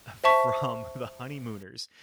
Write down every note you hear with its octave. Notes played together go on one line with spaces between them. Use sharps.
C5 E5 A5 C#6 B6